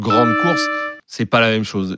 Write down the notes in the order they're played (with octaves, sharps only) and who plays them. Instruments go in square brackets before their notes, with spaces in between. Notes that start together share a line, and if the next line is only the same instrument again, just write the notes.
[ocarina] D#4 [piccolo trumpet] D5 [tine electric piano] E6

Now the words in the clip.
grandes courses. C'est pas la même chose.